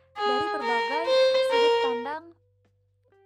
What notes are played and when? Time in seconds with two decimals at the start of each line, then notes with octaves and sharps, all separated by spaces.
0.17 G#4
0.62 A#4
1.06 C5
1.51 A#4